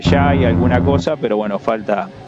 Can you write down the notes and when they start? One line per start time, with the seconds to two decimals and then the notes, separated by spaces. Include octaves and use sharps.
0.05 G1 F2